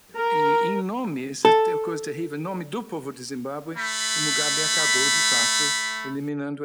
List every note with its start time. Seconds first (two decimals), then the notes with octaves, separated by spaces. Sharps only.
0.16 A#4
1.45 A4
3.77 A3 B5